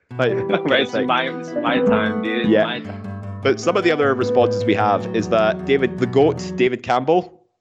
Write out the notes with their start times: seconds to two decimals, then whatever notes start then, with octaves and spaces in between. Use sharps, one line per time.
0.11 B2
0.29 E3 G3
0.49 G4
0.69 B3
0.89 B3
1.08 E3
1.27 B3
1.48 E4
1.56 D4
1.66 E3 C4
1.77 B3
1.86 G2 A3
2.06 B3
2.25 B3
2.45 E3
2.65 D4
2.85 G2
3.04 G2
3.23 G2
3.43 A2
3.63 B3
3.82 B3
4.03 A2
4.21 A2 B3
4.41 A2
4.61 A2
4.80 A2
5.00 F#3
5.20 E2
5.40 F#3
5.59 E2
5.79 F#3
5.98 B2
6.18 E2
6.37 F#3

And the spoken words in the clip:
Like, right, it's my it's my time, dude. Yeah. my time. But some of the other responses we have is that David, the GOAT, David Campbell,